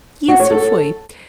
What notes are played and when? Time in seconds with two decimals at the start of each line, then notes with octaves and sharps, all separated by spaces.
0.28 F#4
0.40 C#5
0.51 A4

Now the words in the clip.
e assim foi.